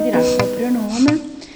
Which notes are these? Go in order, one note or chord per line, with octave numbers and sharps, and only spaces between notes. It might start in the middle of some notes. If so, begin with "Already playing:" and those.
Already playing: D#4
B3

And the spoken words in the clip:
dirà il proprio nome,